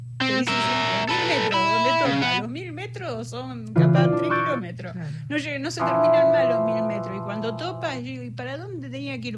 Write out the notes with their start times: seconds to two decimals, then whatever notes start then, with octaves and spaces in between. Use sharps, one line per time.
0.21 C4
0.48 A#4 E5
1.09 A4 B4
1.52 E5 B5
2.05 C#3
2.22 B3
3.76 C#3 E3 F4
3.94 F4 D5
4.12 D4
4.30 C#6 E6 F#6 G6 A6 D7
5.79 E3 F3